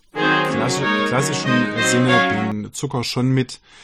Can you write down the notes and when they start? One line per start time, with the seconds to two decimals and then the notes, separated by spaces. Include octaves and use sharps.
0.17 D#3 F#3 C4 D#4 G#4 C5
0.49 F#3 A#3 C#4
0.80 G#3 D#4 A#4 C#5
1.12 D#3 F#3 C#4
1.44 G#3 D#4 C5 D#5
1.76 F#3 C4 D#4 C5 D#5
2.08 F#3 C#4 C#5 F5